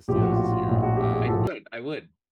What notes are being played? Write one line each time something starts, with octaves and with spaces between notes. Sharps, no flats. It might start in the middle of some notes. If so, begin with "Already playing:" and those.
A#1 A2 F3 G4
F#4
F4
F#4
F4
A#1 A2 F3 F4
F#4
G4
G#4
A2 F3 A4